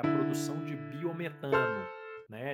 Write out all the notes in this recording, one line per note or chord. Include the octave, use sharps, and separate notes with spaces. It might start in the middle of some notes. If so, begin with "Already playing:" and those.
D3 E4
A4 C5 F6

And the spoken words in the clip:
a produção de biometano, né,